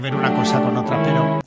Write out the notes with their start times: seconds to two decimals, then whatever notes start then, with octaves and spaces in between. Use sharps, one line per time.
0.09 F#3 A3 D4 G4
0.84 D#3 G#3 C#4 E4